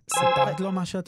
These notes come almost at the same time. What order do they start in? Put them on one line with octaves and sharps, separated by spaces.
E6 G#5 C5